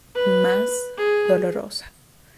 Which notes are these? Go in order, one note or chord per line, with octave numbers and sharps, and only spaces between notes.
B4
G#4